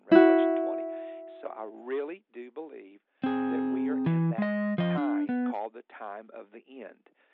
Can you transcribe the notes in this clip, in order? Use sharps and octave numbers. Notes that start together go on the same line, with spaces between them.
E4 F#4
C4 G#4
E3
G#3 D#5
F3 D#5
D4
B3